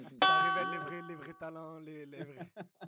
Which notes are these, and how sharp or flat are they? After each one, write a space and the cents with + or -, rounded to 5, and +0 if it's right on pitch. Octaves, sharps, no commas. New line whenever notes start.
F#4 +45